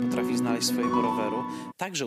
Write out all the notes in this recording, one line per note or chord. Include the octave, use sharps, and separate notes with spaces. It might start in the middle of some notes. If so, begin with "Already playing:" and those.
Already playing: B2 B3
F#3
B2
B2
B3
F#3 C#6
B5
A5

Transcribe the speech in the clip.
potrafi znaleźć swojego roweru, także